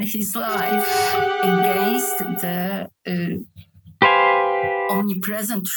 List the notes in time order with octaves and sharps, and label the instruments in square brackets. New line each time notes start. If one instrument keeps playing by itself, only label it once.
[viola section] G4 G#4 F#5
[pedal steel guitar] G4 B4 C5 F5 G#5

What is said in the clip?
his life against the uh, omnipresent